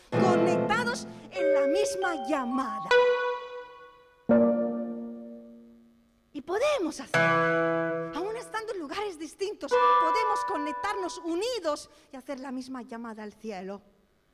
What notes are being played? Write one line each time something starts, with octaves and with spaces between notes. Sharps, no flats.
B2 E3 F3 G#3 A3 C4
G4 C#5
G5
C#6
B4
A#3 D5
E3
B4 C5 D5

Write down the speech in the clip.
conectados en la misma llamada. Y podemos hacerla. Aún estando en lugares distintos, podemos conectarnos unidos y hacer la misma llamada al cielo,